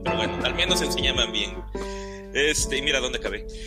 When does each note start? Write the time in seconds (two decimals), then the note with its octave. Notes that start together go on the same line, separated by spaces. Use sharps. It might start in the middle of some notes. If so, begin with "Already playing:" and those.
0.06 E1 F3 E5 A5 D#7 E7
0.68 F3 F#3 A3
1.75 G3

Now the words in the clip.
Pero bueno, al menos enseñaban bien, güey. Este, y mira dónde acabé.